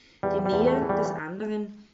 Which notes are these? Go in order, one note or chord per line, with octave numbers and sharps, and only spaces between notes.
E2 G3
G3
E2
A3
E3
G3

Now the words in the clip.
Die Nähe des anderen